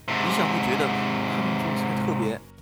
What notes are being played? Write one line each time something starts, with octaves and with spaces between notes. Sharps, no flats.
G#2 C3